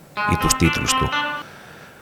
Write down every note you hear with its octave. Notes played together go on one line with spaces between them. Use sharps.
G#3
C4
D4
C4
D4